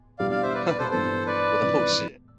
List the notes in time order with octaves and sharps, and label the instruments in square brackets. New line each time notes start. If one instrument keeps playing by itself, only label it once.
[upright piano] E2 B2 G3 B3 D4 [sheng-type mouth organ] D5 F5
[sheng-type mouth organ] D5 F5
C5 E5
B4 D5
B4 D5
A4 C5
[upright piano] G2 E3 B3 D4 [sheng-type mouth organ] A4 C5
[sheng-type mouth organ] B4 D5
[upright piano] F1 F2 E3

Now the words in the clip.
呵呵，我的后世，